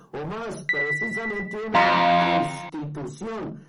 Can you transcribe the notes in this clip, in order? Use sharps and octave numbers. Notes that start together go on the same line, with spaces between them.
B6
F2 F5 A#5 C6